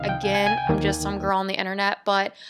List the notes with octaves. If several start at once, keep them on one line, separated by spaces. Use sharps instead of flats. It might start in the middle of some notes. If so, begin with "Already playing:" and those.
Already playing: C2 C3 D#3 D#5 F5
G5
G#5
G#5
G#5
G5
D#2 D#3 A#3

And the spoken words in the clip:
Again, I'm just some girl on the internet, but